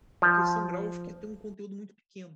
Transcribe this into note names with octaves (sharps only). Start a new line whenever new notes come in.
F3